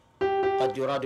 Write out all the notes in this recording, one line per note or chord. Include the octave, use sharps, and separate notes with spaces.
G4
G4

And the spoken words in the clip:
قد يراد